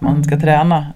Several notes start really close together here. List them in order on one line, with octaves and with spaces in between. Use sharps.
C#4 E3 D3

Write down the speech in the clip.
man ska träna.